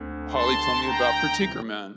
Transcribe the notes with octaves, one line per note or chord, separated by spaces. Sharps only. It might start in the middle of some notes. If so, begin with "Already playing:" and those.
Already playing: D2 D3 C4
A5 C6
G5 A#5
C3 E3